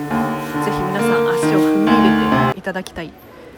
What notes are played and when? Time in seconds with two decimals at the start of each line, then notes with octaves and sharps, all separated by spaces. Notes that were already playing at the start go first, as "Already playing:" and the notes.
Already playing: D3
0.11 D#2
0.54 D3
0.99 A#3
1.43 D#3
1.87 D2
2.32 C3